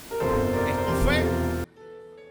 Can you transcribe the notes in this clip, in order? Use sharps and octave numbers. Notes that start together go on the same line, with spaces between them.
A#4
G1 F2 C3 F3 A#3 A4 C5
A#4 D5
C5
E1 E2 C3 F3 G4 A#4
G4
F4 A4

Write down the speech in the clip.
Es tu fe.